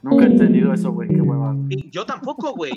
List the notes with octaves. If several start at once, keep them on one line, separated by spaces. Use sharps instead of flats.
A#3 C#4
G#3 B3
F#3 A#3
F3 G#3
D#3 F#3
C#3